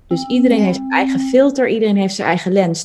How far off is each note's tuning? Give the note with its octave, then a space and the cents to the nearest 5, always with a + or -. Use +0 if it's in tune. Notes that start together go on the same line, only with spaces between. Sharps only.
C4 +25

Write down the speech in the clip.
Dus iedereen heeft zijn eigen filter, iedereen heeft zijn eigen lens.